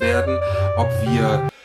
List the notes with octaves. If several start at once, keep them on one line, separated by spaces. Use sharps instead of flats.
F2 C5
C#5
D5
D5
G2
F#2 D5
B2 C#5
C#3 G4
D3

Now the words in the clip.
werden, ob wir